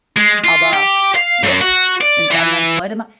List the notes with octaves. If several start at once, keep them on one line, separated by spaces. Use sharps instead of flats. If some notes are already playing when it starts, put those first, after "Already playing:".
G#3
F4
G4
F5
F#2
F#4
D5
E3